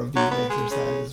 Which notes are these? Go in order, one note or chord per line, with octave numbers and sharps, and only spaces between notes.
F#3
B3
G#3
C#3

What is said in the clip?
of these exercises,